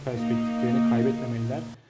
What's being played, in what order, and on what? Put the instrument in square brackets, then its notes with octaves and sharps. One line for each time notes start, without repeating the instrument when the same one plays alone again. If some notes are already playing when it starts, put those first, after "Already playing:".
[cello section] A#3 D#4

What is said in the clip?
perspektiflerini kaybetmemeliler.